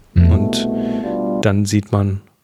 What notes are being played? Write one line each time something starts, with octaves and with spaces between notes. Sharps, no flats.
C2 B2 A3
B2 G3 D4 F4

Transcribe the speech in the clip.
Mhm. Und dann sieht man